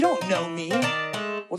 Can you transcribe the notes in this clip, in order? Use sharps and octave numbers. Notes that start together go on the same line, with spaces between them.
C5
D#4
E3
A#3 C4
D#3 D5 A5 A#5
G#3 A3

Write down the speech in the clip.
don't know me. Well,